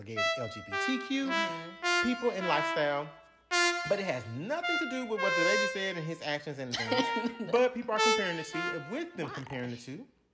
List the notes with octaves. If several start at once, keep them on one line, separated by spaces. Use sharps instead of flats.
E5
G4
E4
F4
E4
F4
F5
C5
A#4
A4
F4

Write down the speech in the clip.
gay LGBTQ Mm-hmm. people and lifestyle. But it has nothing to do with what DaBaby said and his actions and things. But people are comparing the two. And with them comparing the two,